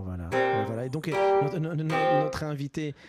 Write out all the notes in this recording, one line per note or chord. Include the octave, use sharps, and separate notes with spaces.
A#2 G3 C4
G3 A#3 G4
F3 C4 G4